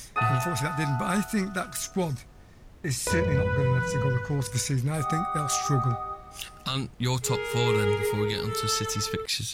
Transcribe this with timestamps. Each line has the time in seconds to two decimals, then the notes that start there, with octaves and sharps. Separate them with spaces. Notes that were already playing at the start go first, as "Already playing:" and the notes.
0.16 E5 F#5 A5 D#6
3.07 G#1 F2 G#2 B4
4.98 G4 D#5 F#5 D#6
7.24 G#4 A#4
8.47 A4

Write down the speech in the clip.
Mm-hmm. Unfortunately, that didn't. But I think that squad is certainly not good enough to go the course of the season. I think they'll struggle. and your top four then before we get onto City's fixtures.